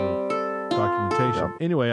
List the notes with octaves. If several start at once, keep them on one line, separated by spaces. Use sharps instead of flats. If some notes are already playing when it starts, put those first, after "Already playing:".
Already playing: G3 C4
A4
F4
A4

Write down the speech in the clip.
or documentation. Yep. Anyway,